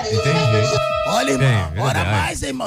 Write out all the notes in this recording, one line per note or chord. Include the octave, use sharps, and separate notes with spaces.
D#5 E5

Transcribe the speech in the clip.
Entendi. Olha, irmão, Tem, ora verdade. mais, irmão.